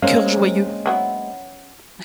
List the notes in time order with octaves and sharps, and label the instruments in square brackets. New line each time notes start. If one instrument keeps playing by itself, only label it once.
[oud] G#3 A#3 C4 [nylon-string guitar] C#4 [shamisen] F5
[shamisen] F#3 B3 E4